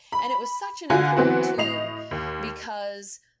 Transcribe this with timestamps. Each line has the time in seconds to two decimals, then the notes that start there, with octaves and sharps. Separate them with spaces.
0.12 B5
0.90 D3 F4 F#4 G#5
1.16 E3 F#3 B3 C4 F#4
1.58 A2 D#5 C7 F7
2.11 D#2